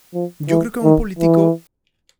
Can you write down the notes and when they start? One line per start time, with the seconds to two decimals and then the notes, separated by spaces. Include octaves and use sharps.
0.14 F3
0.49 E3
0.84 D#3
1.19 E3